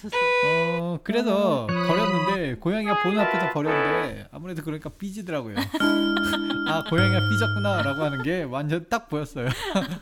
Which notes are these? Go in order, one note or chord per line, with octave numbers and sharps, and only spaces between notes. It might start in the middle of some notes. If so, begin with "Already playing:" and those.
B4
A3
F3 C#5 B5 D#6 F#6
G#4
F4 F#4 A#4 B4 E5 A5
B3 C#4 D#4 E4 A4
G#3 D4 E4 F6
G#2 F6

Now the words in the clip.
어 그래서 버렸는데 고양이가 보는 앞에서 버렸는데 아무래도 그러니까 삐지더라고요. 아, 고양이가 삐졌구나라고 하는 게 완전 딱 보였어요.